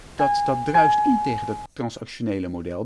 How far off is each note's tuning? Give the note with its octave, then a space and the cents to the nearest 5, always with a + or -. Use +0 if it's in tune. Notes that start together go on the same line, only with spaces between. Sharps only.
G#5 -20
G#5 +20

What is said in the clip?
dat, dat druist in tegen dat transactionele model.